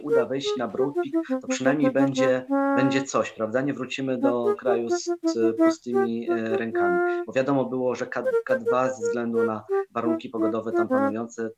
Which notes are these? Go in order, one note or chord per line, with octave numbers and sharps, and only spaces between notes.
A#4
G#4
G4
F4
E4
C4
C4
C4
C4
C#4
C4
C#4
C#4
G#4
G4
F4
F4
E4
E4
E4
G4
F4
G4
F4
C5
A#4
C5
A#4
C5
A#4
A#4
G4
E4
E4
F4
C4
C#4